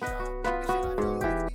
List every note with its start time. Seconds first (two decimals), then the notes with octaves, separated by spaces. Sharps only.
0.01 B3 B4 D#5
0.20 F#4
0.44 B3 F4 B4
0.69 B3 F#4
0.98 G#2
1.21 E3 G4